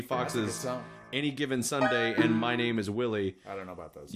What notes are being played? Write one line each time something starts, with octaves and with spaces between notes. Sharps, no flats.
A1
D#5 G5 F#6 G#6
E3 D#4 E4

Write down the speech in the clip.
Foxx's "Any Given Sunday" and "My Name Is Willie." I don't know about those.